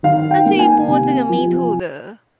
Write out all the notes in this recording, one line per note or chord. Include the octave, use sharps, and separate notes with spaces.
D#3 F5
G5
A#3
G#5
C3
F3